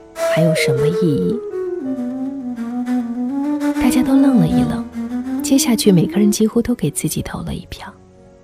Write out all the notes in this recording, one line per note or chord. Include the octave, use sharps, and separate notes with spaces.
E5
D#5
A#4
A4
A4
A#4
A4
G4
G#4
F#4
F4
C4
B3
C4
C#4
B3
A#3
B3
B3
A#3
B3
C#4
D4
D4
D4
D#4
C#4
C4
B3
B3
A#3
A#3
B3
C4
D4
D#4
D4
D4
D#4
F4